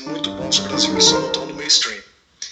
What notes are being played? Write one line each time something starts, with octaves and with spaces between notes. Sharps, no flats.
D#3 D4
G2
D#3
G2
D#3 D4
D#4
F#2
A4
D#3 A#4
C5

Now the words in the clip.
muito bons no Brasil, eles só não estão no mainstream.